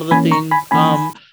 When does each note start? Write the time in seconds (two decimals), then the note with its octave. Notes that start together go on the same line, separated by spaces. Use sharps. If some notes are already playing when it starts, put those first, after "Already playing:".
0.11 E3 A#3 C#4 G#5 B5
0.31 A#5 C#6
0.51 G#5 B5
0.71 E3 A#3 C#4 G#5 B5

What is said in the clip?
of the things. Um,